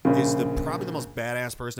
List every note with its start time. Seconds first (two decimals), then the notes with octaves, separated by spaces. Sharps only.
0.05 A#1 C#3